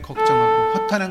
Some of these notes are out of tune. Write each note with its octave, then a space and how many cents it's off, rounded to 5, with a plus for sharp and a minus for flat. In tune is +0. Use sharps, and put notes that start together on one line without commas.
A4 +5